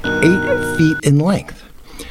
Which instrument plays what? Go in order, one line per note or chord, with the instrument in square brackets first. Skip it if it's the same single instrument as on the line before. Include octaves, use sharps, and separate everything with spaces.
[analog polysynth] G2 [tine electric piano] B2 D#3 [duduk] A#4 [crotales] F#6